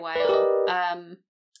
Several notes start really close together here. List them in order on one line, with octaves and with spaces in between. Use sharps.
B4 D5 A#4 G4 D#5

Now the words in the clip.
while. Um,